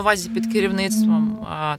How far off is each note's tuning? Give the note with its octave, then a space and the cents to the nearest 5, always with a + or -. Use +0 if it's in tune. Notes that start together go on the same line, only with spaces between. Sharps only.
A3 +40
A3 -25